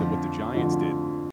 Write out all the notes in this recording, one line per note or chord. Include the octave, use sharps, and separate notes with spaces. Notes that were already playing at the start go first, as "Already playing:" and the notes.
Already playing: F2 D3 F3
F2 D3 F3